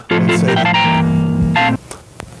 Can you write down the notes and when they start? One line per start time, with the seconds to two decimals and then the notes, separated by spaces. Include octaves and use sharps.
0.11 A2 F3 A3 F4 A4
0.29 F4 A4
0.48 G4 A#4
0.56 E5 G5
0.65 F5 A5
0.74 G5 A#5
0.83 G2 E3 A#3
1.56 A#2 A3 C4 F5 A5